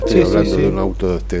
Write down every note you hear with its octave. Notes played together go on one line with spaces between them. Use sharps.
E4 A#4 C5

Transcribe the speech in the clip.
estoy hablando de un auto este,